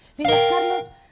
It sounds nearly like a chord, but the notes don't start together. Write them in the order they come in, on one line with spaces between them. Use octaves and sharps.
F5 A#4 G5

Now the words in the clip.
Digo, Carlos,